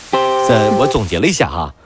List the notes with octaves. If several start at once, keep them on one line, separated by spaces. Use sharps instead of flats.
G4 C5